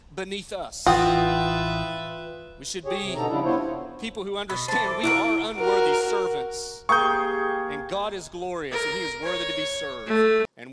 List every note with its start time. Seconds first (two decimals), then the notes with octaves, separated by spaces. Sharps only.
0.86 A1 E3 F4 F#4 B4 E5 G5 D#6
2.85 G4 G#4 C#5
3.02 C3
3.16 B2 D3 A3 D#4 A4 A#5
3.29 C#3 F3 G3 D4 E4
3.45 B3 E4 F4 C5 C#5
4.50 B2 B5
4.68 E3 A4 C5 A6
4.87 D6
5.03 D4 E4 F#4 A#4 D7
5.58 F#4 A#4
6.89 A#3 G4 G#4 C#6 G6
8.71 A#4
9.23 C#5
10.07 A3